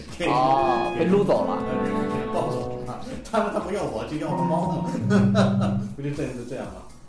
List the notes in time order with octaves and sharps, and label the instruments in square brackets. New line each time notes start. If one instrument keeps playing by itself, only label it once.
[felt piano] F3 [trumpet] G#5
[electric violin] A3 B3 [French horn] C4
[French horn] G2
B2
[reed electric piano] D#3 F3 A#5
A2 C3 G3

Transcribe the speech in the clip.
给哦给撸走了呃，给给人抱走了嘛。他他不要我，就要了猫嘛，不就真是这样吗？